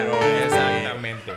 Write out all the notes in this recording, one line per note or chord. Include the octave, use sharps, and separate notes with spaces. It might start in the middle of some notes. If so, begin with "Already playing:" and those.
Already playing: A3
A#4
D3 A4
A4
G2 G4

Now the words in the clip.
pero, este, Exactamente.